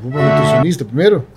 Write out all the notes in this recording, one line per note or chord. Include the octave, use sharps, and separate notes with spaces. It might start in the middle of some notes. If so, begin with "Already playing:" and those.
D3 A3 F#4 A4 E5